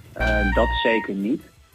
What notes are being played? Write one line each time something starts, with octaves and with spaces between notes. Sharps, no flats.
A#1 G5
A#5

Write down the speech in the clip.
Eh, dat zeker niet.